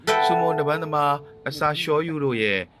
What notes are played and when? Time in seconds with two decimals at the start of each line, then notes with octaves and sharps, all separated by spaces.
0.07 A4 B4 E5 F#5 G5